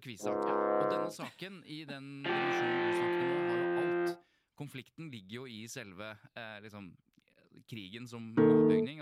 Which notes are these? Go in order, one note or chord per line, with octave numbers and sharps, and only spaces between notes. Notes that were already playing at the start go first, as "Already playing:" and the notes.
C#2 G#2
F3 G4
D#3 A#3 A4